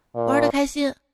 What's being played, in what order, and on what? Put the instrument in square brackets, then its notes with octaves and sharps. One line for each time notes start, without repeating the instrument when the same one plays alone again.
[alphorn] A#2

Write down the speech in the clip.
玩的开心。